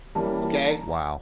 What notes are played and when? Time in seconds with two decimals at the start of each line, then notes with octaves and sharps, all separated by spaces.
0.15 E3 G3 A#3 C#4 A5
0.71 A#5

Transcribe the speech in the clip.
Okay. Wow.